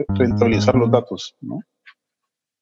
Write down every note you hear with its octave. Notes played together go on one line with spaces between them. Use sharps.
G2
G#2
G#2
A#2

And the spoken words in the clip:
rentabilizar los datos.